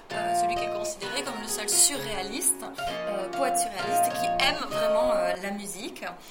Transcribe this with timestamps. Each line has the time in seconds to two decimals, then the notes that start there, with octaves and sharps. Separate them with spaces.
0.10 A#2 F3 F5
0.56 D#5
1.02 D#3 F#3 B3 B4
1.17 G#4
1.26 A#4
1.49 G#4
1.72 F4
1.94 C#3 F#3 C#4
2.78 F5
2.87 F3 A#3 C#4 D#5
3.33 F5
3.79 A#2 F3 G#3 F5
4.10 C#5
4.41 C#5
4.71 D#3 F#3 C#4 D#5